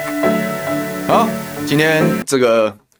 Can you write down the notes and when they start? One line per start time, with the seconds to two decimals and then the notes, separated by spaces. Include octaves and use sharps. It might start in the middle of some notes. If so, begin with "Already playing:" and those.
Already playing: D3 E5
0.23 F#3 A3 E5
0.67 D3 E5
1.12 F#3 A3
1.56 D3
2.01 F#3 A3 C4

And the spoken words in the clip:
好，今天这个